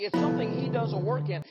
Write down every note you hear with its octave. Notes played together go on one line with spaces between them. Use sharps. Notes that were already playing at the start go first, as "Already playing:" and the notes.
C2 D3 F3 B3 E4 F4 A4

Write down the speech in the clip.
it's something He does a work in.